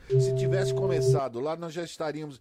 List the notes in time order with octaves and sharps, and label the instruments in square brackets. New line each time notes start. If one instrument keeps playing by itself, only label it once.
[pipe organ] C3